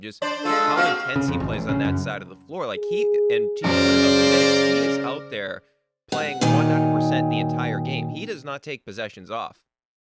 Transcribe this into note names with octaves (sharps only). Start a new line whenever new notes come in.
D4 C5 D5
G#3 D4 F4 A4
A#3 C4 F#4 F5
C#3
F2
G#1
A1
C#3
F#2
G#4
F#2 C#3 A#4 C5 D5
F#5
A#2 D#3 F#3 D#4